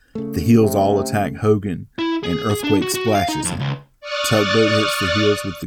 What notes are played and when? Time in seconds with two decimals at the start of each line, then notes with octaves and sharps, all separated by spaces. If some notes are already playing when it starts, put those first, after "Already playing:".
0.15 C#3 A3
0.59 C3
1.99 E4
2.23 G#4
2.50 G#4
2.64 D4
2.82 F#4
2.95 F#4
3.15 F5
3.28 D#4
3.44 F2
3.60 C#2
4.01 D5 C#6 D#6 F6 F#6 A6